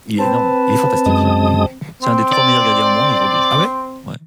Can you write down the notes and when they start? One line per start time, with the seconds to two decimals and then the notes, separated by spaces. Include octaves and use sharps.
0.18 C4 B4 A5
1.06 F#2 G#3 D#6
2.02 C4
2.32 D5